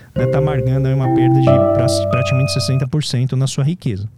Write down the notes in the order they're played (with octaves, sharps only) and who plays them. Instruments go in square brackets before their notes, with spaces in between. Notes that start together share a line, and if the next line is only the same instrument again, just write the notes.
[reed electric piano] C2 [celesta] G4 C5
[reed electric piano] C3 [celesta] E4 G5
[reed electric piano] G2 D5 E5
[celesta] D#6 D#7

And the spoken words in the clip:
está amargando aí uma perda de pra- praticamente 60% na sua riqueza.